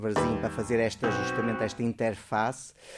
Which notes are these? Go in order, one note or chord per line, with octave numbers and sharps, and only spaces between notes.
D#2 G3 B4
B1 C4 F#4